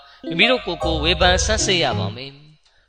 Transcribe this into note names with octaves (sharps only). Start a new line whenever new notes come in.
C4 E4
D#5 F5 D6
C2 B2 C5 D#5 G5 C#6
A#1 D#2 B4 C5
C3 D#4 F4
G#2 F3 G#4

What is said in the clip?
မိမိတို့ကိုယ်ကိုဝေဖန်ဆန်းစစ်ရပါမယ်။